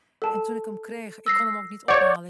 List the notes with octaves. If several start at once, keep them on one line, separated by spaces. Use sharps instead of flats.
A4 A5
E6 A#6 C7
C#5 D5 F#5 G6